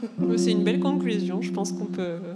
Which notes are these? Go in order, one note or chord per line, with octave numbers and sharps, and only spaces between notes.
F3 F#3 C4 F4